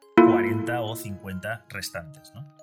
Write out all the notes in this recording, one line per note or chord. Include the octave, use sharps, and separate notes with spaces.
A#3 E4 F4 A4